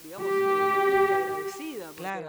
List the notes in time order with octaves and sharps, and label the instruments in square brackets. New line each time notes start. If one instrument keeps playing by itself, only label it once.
[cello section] G4